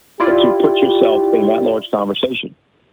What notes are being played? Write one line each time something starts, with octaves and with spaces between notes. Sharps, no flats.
E4 F4 G4 D5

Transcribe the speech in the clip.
to put yourself in that large conversation.